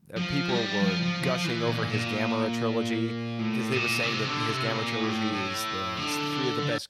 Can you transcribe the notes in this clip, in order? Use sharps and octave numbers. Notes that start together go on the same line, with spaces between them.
F3
G3
F3
F3
F3
E3
A#2
A#2
A2
A#2
C3
D3
C3
A#2
A2
A2
D3
D3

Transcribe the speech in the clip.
Uh, people were gushing over his Gamera trilogy because they were saying that his Gamera trilogy is the is three of the best